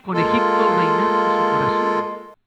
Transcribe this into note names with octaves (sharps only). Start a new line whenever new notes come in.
G#3 A#3 F4 A4